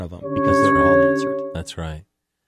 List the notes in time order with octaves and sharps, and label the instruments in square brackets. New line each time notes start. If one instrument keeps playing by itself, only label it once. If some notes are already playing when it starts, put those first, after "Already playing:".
[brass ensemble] D3 C#4 G4 C#5